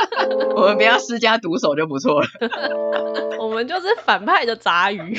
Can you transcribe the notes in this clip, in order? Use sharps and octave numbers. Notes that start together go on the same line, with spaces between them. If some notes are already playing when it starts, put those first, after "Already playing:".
A3 C4 G#4 C5
A3 E4 A4 D5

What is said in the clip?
我们不要施加毒手就不错了。我们就是反派的杂鱼。